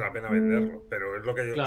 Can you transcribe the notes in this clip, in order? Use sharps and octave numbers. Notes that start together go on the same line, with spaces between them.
A3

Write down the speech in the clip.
la pena venderlo. Pero es lo que yo, o